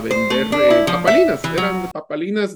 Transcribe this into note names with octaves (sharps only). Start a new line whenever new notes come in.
C5
A3
D4
E4
F3
E5
E3
F#3